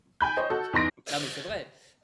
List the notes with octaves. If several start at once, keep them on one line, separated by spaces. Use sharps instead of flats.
G5 G#5 B5 G6
C5 C#5 D#5
F#4 A4
E2 D#4 C6 A#6 D7